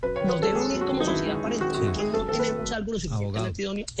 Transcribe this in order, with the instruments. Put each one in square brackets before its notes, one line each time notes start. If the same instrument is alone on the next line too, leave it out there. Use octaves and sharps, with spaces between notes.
[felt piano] F#2 B4
D#3 C#5
B4
F#2 A4
G#3 G#4
F#2
F#4
D#3
D#4
F#2 E4
G#3
F#2
D#3 F#4
F#2 F#4
F#4
G#3 G#4
F#2 A4
D#3 A4
B4
A3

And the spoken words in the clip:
nos debe unir como sociedad para entender que no tenemos algo lo suficientemente idóneo y